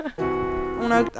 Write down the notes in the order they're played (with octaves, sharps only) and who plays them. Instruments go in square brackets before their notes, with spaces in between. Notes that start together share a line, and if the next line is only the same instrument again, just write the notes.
[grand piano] C2 C3 E3 [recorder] F#4
[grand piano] C3 E3 [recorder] F4